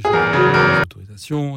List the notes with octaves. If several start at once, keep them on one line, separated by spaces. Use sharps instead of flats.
G#4
E2 A#4
C#3 F#3
E2 A#4